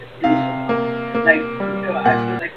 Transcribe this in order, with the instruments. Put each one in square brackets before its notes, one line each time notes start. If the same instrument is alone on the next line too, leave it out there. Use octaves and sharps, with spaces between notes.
[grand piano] C3 F5
A#3
A#3
G3
A#2 F#5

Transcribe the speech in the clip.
initial harm. Like, you know, I feel like